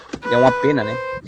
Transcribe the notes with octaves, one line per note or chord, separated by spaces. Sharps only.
B4
C5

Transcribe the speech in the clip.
É uma pena, né?